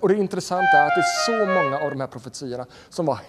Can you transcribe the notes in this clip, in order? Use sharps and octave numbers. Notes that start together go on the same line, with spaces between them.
G5
F5
D#5
C#5